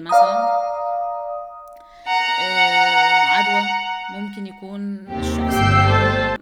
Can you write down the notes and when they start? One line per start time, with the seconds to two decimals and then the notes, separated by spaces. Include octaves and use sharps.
0.09 D5 F5 A#5 D#6
2.07 F#5 A#5
5.10 D#2 C3 C4 G4
5.49 G1 G4 G5 E6 G6 C7
5.86 A3 C5 A5